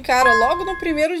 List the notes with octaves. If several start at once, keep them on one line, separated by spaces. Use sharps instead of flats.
C6 G#6